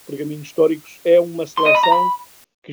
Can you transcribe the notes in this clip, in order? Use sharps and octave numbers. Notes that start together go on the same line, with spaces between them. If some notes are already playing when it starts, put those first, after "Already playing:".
C6
D#5
B5
A#5
B5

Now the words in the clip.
pergaminhos históricos, é uma seleção que